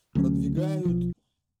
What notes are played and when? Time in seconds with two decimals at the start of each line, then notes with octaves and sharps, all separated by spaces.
0.15 D2 F#3 C#4
0.57 D#3
0.85 B1 F3